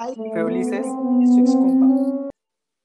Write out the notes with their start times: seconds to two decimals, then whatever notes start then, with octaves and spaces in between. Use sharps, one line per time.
0.17 A3
0.44 B3
0.72 C4
1.01 B3
1.43 C4
1.84 C#4